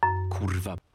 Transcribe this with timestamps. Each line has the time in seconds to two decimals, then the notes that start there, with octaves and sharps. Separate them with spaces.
0.03 F#2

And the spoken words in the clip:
kurwa,